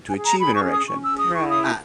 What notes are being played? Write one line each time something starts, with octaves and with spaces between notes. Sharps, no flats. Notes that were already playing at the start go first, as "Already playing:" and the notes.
G#5
G#4
A#5
G#4 B5
C#6
C#4
D#6
C#4 C#6
E6
G#4
D#6
E4 C#6
D#6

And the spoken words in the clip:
to achieve an erection. Right. Uh,